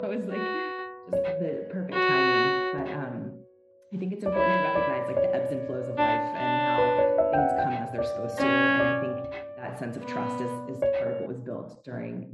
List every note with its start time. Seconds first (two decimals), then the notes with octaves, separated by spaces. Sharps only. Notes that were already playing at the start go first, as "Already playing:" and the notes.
Already playing: B4
0.32 F#4
1.13 C#5
1.94 F#4
4.26 D5
4.35 E4 C#5
4.75 D5
5.17 C#5
5.98 D4
6.37 D4
6.78 B4
6.98 C#5
7.18 E5
7.33 G5
7.38 F#5
7.58 G5
7.98 D5
8.39 C#4 D5
8.80 D5
10.01 B3
10.82 C#5